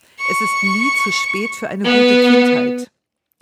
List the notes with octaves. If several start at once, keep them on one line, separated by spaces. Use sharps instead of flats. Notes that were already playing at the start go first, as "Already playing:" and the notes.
C#6
B3